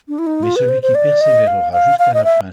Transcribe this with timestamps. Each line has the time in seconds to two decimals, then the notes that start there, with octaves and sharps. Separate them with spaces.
0.08 D4
0.19 E4
0.27 D#4
0.43 F4
0.56 B4
0.69 C5
0.82 C5
0.95 D5
1.21 D#5
1.47 F5
1.73 F5
1.99 F5
2.14 D#5
2.24 E5